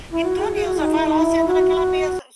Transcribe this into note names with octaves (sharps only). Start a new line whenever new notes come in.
E4
F#4
G#4
G#4
F#4
D#4
E4
D#4
E4
F#4